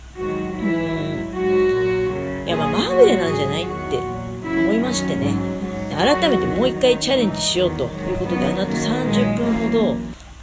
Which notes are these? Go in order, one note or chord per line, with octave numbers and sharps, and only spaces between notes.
G#2 D#3 F#3 F#4
G#2 E3 E4
G#2 F#3
G#2 F#3 F#4
A#2 F#3
F#2 C#3 F#3
A#2 F#3 G#4
A#2 F#3 F#4
G#2 F#3 G#4
E2 D#3 F#3 F#4
A#2 F#3
F#2 C#3 F#3 E4
F#2 D#3 F#3 C#4
G#2 F#3
G#2 F#3
F#2 C#3 F#3 F#4
E2 D#3 F#3
F#2 D#3 F#3 D#4
G#2 E3 D#4
E2 D#3 F#3
G#2 D#3 F#3
F#2 D#3 F#3 B3
F#2 D#3 F#3 A#3
A#2 F#3 G#3
F#2 E3 A#3